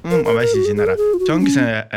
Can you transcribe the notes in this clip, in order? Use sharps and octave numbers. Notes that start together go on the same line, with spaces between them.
A#4
A#4
A#4
F#4
G#4
G#4
A#4
G#4
F4
F#4
D#4
C#4